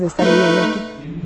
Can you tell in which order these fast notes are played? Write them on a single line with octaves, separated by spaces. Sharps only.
D#4 A3 B4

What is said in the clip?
de estar viviendo aquí.